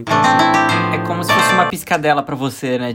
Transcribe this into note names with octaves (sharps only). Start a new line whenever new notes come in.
A2 E3 A3 D4
C4
E4
G4
A2 F3 B3 C5
B2 A3 D5
C5
D5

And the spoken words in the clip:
Então, assim, É como se fosse uma piscadela pra você, né?